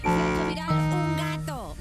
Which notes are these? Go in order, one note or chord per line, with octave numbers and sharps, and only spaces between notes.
D2 F3 A5 D7
D#3 D#4 E6